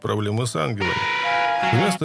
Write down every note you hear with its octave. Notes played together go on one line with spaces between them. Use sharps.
A#4 B4
F5 G#5
F#3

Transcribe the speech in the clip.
проблемы с ангелами. Вместо